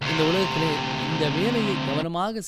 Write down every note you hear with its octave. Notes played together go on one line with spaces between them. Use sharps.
D2 C3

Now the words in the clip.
இந்த உலகத்திலே இந்த வேலையை கவனமாக